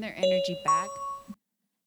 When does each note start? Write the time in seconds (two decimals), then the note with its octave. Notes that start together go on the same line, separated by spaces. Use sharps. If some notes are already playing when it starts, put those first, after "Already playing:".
0.23 C#5
0.68 C#6